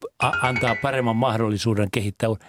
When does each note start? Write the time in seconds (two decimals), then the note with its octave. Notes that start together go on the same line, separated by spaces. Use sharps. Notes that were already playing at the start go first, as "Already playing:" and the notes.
0.22 D#7
0.33 F6
0.44 C#7
0.56 C#7
0.67 B6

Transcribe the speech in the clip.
antaa paremman mahdollisuuden kehittää.